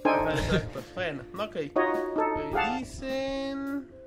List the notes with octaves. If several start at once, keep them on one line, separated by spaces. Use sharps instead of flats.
D4 D#4 A4 C5 G5 G#5
D#4 F4 F#4 C#5 D#5
D#4 A4
G4 G#4 F5 F#5 A5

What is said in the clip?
Ajá, exacto. bueno, ok. Eh, dicen...